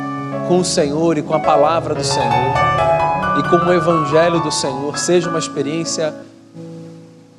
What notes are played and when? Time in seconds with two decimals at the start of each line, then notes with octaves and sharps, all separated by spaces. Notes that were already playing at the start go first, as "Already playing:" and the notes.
Already playing: G#3 D5 F#5
0.17 C#3
0.32 C#5 E5
0.48 E2
0.77 F#2
1.06 E3
1.32 E3 F#5
1.44 C#5 E5
1.65 E1
1.95 C#3
2.11 A5
2.20 E1 G#5
2.31 F#5 A5
2.55 G#1 D5 F#5
2.78 E5 G#5
2.86 D3
3.00 G#5 B5
3.14 F#2
3.23 D6 F#6
3.44 D2 D6 F#6
3.62 E6
3.67 D6 F#6
3.75 D2
3.90 C#6 E6
4.04 D2
4.11 B5 D6
4.24 D6
4.34 D3 A5 C#6
4.63 D3 G#5 B5
4.94 C#4 E6 G#6
5.23 C#4 D6 F#6
5.54 A3
5.83 C#4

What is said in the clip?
com o Senhor e com a palavra do Senhor e com o Evangelho do Senhor seja uma experiência